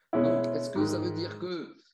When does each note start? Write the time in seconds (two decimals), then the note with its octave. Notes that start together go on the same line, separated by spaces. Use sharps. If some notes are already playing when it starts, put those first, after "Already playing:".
0.13 B2 G#3 C#4 E4
0.76 G#2 D#3 G#3